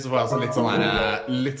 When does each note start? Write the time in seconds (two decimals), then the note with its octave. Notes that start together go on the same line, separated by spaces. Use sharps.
0.14 A4 A#4 E5
0.30 C#3 D#5 B5 D6
0.56 F3 A#3 D#4
0.72 C#2 E3 A3 G4 A#4
0.95 A4 A#4 C#5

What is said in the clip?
så får jeg altså litt sånn her, eh, Litt